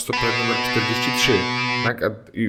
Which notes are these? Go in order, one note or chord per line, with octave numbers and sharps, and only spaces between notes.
B2 B3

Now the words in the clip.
stopę numer 43, tak? A, I